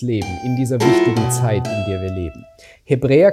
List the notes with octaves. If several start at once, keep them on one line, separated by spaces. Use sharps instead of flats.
G5
F#3 E4 F4 A4 A#4
B2
E5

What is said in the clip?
Leben in dieser wichtigen Zeit, in der wir leben. Hebräer